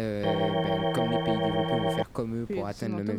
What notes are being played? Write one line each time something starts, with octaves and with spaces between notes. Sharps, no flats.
E3 A#4 C#5 G5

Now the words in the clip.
euh, ben, comme les pays développés, on veut faire comme eux pour atteindre le même